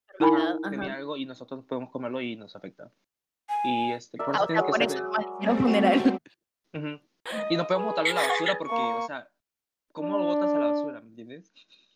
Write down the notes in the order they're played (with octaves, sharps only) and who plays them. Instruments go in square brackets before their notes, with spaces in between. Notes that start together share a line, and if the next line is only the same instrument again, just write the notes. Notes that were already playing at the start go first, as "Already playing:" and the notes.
[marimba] D#4 E4 A#4 G5 G#5 B5
[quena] G#5
[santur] A#4 D5 E5
F#3 G#3
[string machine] G3 A3 C4
[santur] F#4
[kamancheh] D#5
G#4 B4
G#4 B4
A#3 C#6
[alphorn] D4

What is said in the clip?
ajá, enfermedad. tenía ajá. algo y nosotros podemos comerlo y nos afecta. Y este, por Ah, eso o sea, que por ser, eso nomás hicieron funeral. Ujú. y no podemos botarlo a la basura porque, o sea, ¿cómo lo botas a la basura, me entiendes?